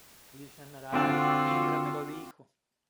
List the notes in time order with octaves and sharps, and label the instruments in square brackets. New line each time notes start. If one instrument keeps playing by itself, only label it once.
[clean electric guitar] D3 C4 D4 [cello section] F4 F#4